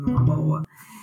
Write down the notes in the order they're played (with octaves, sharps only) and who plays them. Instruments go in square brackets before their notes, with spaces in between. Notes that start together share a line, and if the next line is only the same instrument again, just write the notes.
[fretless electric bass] B3
B2
D#3